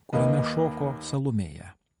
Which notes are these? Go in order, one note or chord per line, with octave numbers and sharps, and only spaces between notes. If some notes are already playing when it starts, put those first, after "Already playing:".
D#2 D#3 A#3 D#4 B4 D#5